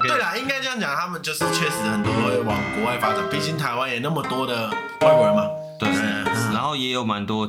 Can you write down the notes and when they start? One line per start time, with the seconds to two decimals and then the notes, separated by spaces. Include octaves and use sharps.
0.01 E6
1.41 E3 G#4 C5 A5 C6 D6
2.04 A2 C3 A3
2.19 G#3 D4
2.49 C2
3.02 G4 D#5 E5 C6 G6
4.24 C4
4.72 A#4
5.01 D#3
5.85 C#4
6.26 A#4